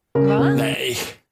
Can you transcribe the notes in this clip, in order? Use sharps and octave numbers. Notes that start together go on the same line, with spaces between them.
C#3 A#4
C#3